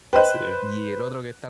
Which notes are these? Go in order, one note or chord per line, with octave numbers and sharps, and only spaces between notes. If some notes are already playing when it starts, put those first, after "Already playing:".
B4 C5 D#5 G5 F#6